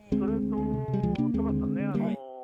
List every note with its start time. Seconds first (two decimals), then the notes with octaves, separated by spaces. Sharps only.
0.12 D2 G#3 C4
0.28 D2
0.42 D2
0.58 D2
0.73 C3
0.88 C3
0.93 G3
1.03 D2 F3 G#3
1.18 C3 A#3 D4
1.34 D#2 G#3 C4
1.49 D3
1.64 D3
1.80 D3
1.94 G3 A#3